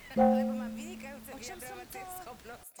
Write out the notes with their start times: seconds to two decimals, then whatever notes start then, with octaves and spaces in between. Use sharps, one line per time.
0.16 A3 C5 F#5 G5